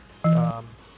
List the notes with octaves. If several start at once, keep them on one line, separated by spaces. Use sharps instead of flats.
E3